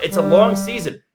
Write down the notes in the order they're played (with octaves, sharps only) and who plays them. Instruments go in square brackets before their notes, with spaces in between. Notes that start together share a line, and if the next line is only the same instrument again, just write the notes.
[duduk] G3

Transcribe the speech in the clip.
It's a long season.